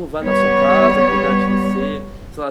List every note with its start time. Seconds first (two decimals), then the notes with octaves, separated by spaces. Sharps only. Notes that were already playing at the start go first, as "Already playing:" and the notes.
0.24 G3 B3 C#5